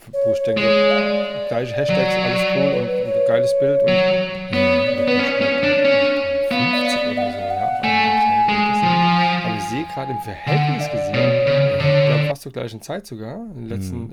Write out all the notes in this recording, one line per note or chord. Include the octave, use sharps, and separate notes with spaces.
C#5
C#5
G#3 C#5
F5
D5
F#3
C#5
B4
B4
C#5
F#3
B3 C#5
D5
C#5
B3 B4
C#4 C#5 D5
C#4
D4
C#4
B3 F5
D5
D5
F#5
F5
F#5
A3 G#5
G#3
F3
D3 F#5
D5
B2 C#5
C#3
D3 C#5
D5